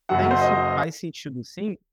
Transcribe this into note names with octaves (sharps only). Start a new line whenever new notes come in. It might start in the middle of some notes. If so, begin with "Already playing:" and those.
F#1 F#2 F#3 F#5
C5
D#5